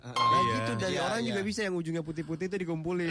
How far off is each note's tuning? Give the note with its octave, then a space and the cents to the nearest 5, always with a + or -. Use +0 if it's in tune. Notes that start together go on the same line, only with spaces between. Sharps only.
C6 +25